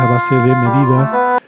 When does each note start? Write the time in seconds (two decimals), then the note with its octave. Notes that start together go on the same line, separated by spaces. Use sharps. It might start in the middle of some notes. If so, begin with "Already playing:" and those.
Already playing: F4 F5
0.49 F4 F5
0.65 G3 G4
0.82 F4
0.97 A3 A4
1.13 B3 B4